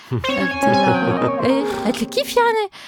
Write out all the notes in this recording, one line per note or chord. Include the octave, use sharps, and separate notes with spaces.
C5
C4 C#5
C#4
G#5
C#4
C4 G#5
C4
G5
A#3
C#5
D#5
C#5
C5
A#4
G#4
G4